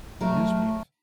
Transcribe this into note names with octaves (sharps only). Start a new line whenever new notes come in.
F#3 A3 A#4